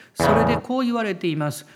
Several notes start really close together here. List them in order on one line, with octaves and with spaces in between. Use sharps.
E2 C#3 A2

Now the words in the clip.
それでこう言われています。